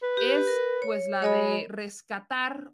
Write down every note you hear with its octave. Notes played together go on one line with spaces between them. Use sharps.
B4
G4
A#4
C#5
G#3 C#5 D#5 B5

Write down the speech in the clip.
es pues la de rescatar